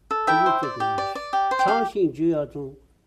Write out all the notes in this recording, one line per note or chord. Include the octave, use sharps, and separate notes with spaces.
A4
E4 E5 G5
C5
D5
G4
D5
D5
G4
C5
G5
G4 F5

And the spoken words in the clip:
不是这个意思。创新就要从